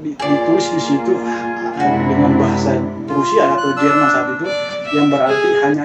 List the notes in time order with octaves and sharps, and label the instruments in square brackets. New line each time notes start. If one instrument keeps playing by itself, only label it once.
[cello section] A#3 F4 [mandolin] G#4 D5
[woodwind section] G#5
[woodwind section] F#2 C3 G#3 [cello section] C4 D4 E4 [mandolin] F#4
[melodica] F4
[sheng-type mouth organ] F#6
[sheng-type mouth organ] D4 [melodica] E6
[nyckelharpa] D5
E5
G#4